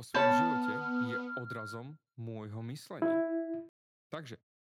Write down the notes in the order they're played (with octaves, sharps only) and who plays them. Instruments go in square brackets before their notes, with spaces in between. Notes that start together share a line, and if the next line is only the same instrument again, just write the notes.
[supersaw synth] B3 [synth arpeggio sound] C#5 B5 G6 [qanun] A5 [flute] F6
[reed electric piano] E4